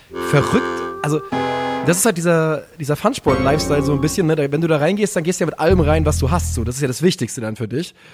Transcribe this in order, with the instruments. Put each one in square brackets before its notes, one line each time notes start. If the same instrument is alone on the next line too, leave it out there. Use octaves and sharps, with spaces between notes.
[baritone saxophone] F2 [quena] G4
[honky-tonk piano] F2 C3 G4 [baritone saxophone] G#4 [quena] B4
[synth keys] G#1 F2 C4 C#4 G4 C#6
[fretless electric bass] E1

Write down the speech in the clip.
verrückt. Also das ist halt dieser, dieser Funsport-Lifestyle so ein bisschen, ne? Wenn du da reingehst, dann gehst du ja mit allem rein, was du hast. So, das ist ja das Wichtigste dann für dich.